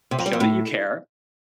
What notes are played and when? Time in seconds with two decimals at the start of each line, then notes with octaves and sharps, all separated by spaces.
0.11 C3
0.19 F2
0.26 G3
0.33 F2
0.40 A2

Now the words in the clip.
show that you care;